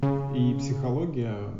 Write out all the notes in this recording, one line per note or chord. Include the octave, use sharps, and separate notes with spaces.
C#3